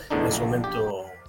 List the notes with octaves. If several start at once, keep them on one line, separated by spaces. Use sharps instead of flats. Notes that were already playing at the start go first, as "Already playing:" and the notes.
E2 A2 D3 D4 D#4
A#1
G4